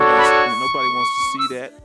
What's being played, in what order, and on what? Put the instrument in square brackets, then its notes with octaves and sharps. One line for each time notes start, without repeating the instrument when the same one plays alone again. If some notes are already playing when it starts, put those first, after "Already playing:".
Already playing: [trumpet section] D4 F#4 A4 C#5
[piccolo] B5
C#6
E6